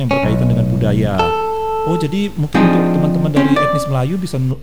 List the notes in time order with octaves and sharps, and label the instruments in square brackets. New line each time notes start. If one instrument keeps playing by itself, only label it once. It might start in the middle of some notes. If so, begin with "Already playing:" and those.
[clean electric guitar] C#4
B1
A4
[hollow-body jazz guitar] F3 C4 D4 D#4 G#4
C4 C#4
D5